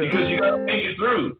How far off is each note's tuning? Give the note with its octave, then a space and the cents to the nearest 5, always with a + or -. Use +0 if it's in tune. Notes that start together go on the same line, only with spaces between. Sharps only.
G#3 -35 C4 +15 A4 +35